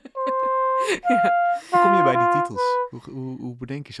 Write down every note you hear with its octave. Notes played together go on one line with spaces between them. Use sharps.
C5
F5
F4
F4
B4